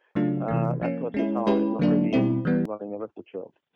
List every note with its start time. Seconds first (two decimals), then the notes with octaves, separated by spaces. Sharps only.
0.15 C#3 F#3 A3 D4 F4
0.48 C3 E3 A3
0.81 F3 A#3 C#4
1.14 G#3 C#4 E4
1.47 G#3 C#4 E4 G4 B4
1.79 D3 F#3 A#3 D4
2.13 B2 G3 C4 E4
2.45 E3 G3 B3